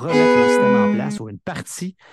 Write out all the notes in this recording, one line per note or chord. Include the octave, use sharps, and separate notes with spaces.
B3 G#4 B4
G#3